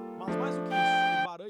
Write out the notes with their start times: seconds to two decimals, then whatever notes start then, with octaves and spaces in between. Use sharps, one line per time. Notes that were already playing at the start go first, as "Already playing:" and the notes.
Already playing: G3 A#3 F4 A4
0.28 F3 A3 D4
0.73 G5